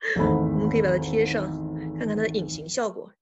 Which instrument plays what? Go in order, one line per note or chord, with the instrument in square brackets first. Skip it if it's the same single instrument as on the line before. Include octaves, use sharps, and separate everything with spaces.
[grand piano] G#1 E2 G#2 A3 C5 B5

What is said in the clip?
我们可以把它贴上，看看它的隐形效果。